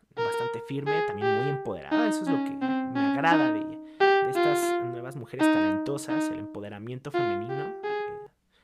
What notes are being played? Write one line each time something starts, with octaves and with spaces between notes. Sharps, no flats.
A#4
G#4
G4
D#4
C#4
C4
C#4
D#4
G4
F4
D#4
D#4
F4
G4
G#4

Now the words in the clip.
bastante firme, también muy empoderada. Eso es lo que me agrada de, de estas nuevas mujeres talentosas, el empoderamiento femenino, eh,